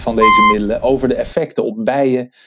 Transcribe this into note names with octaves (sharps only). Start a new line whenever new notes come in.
C6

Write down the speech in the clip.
van deze middelen, over de effecten op bijen